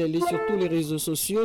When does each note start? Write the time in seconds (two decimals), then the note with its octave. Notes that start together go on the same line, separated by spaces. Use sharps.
0.19 F4
0.25 F5
0.31 A4